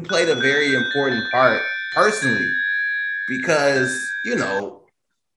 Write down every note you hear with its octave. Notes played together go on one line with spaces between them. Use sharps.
F#6
F#6
G6
G6
A6
A6
D7
C#7
D7
A6
G#6
G6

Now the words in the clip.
played a very important part personally because you know